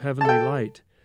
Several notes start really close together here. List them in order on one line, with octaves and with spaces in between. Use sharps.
A5 A4 G5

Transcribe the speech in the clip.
heavenly light